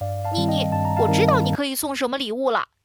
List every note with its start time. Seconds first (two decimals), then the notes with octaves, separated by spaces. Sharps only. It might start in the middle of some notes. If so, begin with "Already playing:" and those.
0.01 G2 D5 F5
0.25 F5 A5
0.37 D#3 G3 C4
0.49 D#5 G5
0.72 G2 A5
0.85 A#5
0.97 F5 A5
1.08 D#3 G3 C4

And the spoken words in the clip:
：“妮妮，我知道你可以送什么礼物了，